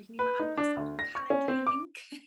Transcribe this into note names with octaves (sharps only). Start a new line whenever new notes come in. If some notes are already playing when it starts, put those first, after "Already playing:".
B4
D#4
D4
D2
A#6
C#6
C#4
C4
D6